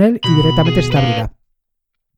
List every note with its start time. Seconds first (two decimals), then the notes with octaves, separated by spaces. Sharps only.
0.24 B2 F#4 B5
0.66 G#4
0.92 B4 F5